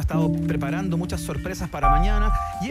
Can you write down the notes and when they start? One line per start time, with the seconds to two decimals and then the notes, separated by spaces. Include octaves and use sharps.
0.13 E3 D4
1.83 E1 F5 G5 D6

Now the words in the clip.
estado preparando muchas sorpresas para mañana y